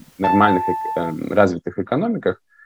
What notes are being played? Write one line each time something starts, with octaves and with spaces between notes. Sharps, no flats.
A5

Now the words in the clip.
нармальных развітых эканоміках